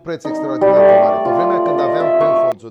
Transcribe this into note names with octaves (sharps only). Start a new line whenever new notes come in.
D#4
G3
A3
D5
F4
D5
D#5
E5
C#6